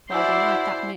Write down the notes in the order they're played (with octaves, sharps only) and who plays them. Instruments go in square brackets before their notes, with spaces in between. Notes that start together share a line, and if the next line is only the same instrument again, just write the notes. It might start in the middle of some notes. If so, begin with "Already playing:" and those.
[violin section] E4 D5 [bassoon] F#4 [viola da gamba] C5 [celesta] G#5 E6 G6